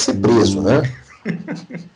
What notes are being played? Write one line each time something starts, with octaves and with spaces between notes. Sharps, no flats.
G2
G2